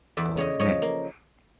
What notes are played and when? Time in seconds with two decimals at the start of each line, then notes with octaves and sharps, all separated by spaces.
0.17 E2 D5 E5
0.37 C#3 C#5 D#5
0.60 F3 C#5 D#5
0.82 A#3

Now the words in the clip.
とかですね。